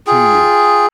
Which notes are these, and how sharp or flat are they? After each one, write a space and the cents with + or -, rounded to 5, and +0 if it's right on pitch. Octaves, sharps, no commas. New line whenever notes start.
F4 +0 G#4 +0 G5 +0